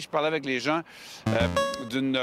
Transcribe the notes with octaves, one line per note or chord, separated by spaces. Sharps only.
A2
F2
C#5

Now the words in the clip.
je parlais avec les gens euh, d'une